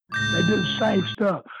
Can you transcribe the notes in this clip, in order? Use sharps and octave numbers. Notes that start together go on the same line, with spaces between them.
C#2 A2 C#3 D6 G6 A#6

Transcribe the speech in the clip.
They do the same stuff.